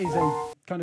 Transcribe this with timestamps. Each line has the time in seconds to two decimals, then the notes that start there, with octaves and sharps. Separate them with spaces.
0.05 A#5
0.09 A#4
0.13 F#5
0.17 A5
0.21 C6